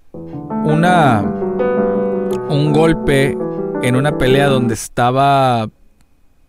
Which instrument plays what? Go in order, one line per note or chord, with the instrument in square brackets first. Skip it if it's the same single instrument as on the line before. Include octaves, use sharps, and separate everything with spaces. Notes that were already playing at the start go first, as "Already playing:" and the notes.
[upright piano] E2
D3
A3
D4
E2
D3
G2
F#3
B3
G2
G2
F#3
B2
F#3
A3
B2
B2
F#3
E3
G3
D4
A4
E3
G3
A2